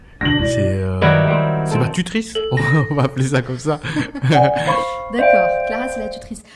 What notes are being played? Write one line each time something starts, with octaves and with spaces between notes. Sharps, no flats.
B2 D3 D4 A#6 F#7
D#4 E4 D5
D#3 F#3 G3 E4 B4 D5
G3 C4
C4 A4
A4
A#6
D5 F#5 G#5
C5 F5 B5 C#6
C5 D5 E5 F5 G5